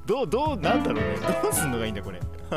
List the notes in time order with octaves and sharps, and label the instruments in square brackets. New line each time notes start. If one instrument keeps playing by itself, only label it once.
[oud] A#3 D4
C#3 F3 A3
D#3 E4
F#4 A#4